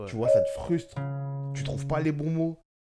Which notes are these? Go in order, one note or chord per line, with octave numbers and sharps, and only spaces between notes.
C#5 D#5
C#3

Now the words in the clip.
ouais. Tu vois, ça te frustre. Tu trouves pas les bons mots.